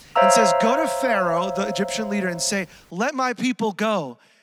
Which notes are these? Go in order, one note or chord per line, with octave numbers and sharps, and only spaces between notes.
C5 C#5 E5 F5 A#5 E6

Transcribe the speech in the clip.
and says, Go to Pharaoh, the Egyptian leader, and say, Let my people go.